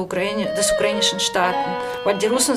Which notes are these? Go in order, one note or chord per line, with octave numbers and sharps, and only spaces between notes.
C#5
D#5
D#5
C#5
A#4
B3
C#4
B3
B3
B3
E4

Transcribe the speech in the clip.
Ukraine, des ukrainischen Staaten, weil die Russen